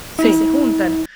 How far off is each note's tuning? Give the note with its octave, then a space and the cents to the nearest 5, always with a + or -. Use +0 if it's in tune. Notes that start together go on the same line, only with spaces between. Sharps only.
E4 -45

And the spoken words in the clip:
y se juntan,